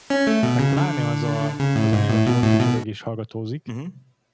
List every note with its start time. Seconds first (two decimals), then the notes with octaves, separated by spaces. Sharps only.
0.10 C#4
0.27 A3
0.43 B2
0.59 C#3
0.76 D3
1.59 C#3
1.76 A2
1.92 G#2
2.09 A2
2.26 B2
2.42 A2
2.59 B2